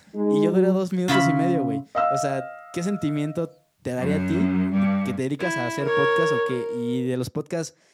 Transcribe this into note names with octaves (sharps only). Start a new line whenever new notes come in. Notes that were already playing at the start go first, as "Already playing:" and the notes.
G#3 D#4
F#3
C#3 F4 E5 B5
D#5 F5 E6
F#2
G2
E4
A#4 C#5
A#4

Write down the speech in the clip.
Y yo duré dos minutos y medio, güey. O sea, ¿qué sentimiento te daría a ti que te dedicas a hacer podcast o qué? Y de los podcasts